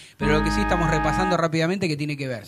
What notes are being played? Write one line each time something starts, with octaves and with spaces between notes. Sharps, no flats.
G#1 G#3 D#4 G#5